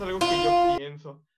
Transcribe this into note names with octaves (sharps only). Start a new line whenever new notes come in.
F4